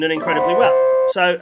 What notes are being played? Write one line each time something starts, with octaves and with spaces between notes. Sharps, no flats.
D5
E5
B5
F#5
C5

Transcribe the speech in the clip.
done incredibly well. So,